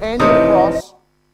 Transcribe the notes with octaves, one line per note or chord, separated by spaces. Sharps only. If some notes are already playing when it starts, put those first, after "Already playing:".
A2 C3 E3 F3 D#4 D#5 D#6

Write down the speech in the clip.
handed it across